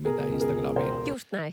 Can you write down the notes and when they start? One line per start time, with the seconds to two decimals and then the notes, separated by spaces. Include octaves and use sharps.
0.05 B2 G#4 A#4
0.29 C#2
0.40 G#4 A#4
0.53 C#2
0.76 E1 A#4 C5